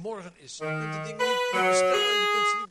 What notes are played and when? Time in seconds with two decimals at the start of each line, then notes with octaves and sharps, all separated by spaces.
0.60 D#3
1.20 B4
1.53 F#3
1.93 G#4